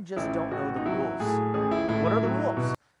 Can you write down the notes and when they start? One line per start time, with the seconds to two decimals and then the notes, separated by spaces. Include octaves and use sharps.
0.16 A1 E4
0.51 A1 F#4
0.76 D#4
0.86 F#3 E4
1.20 A2 G#4
1.54 A1 G#4
1.71 E4
1.88 A2 E4
2.06 E4
2.23 F#3
2.57 B2